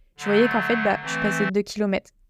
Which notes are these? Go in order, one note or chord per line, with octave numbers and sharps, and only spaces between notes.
D3 F#3 A3
E3 A3 C4